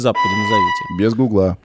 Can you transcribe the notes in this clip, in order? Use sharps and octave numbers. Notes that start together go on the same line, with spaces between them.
B5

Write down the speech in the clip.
заповедей назовите. Без гугла.